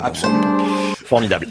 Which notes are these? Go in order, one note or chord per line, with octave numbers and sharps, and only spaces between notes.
G3 A3 D4 G#4 C5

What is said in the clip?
Absolument. Formidable.